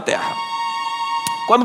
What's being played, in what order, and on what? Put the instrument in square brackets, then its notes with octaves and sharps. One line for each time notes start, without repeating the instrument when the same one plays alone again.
[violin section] A#5 C#6